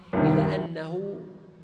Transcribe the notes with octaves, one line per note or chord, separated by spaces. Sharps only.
C2 C3 D#3